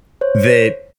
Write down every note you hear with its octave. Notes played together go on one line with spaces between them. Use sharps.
C5 C#5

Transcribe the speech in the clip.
that